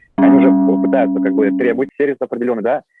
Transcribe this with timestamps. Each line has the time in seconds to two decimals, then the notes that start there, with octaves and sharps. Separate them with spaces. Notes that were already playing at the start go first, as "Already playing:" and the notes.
0.18 G3 C#4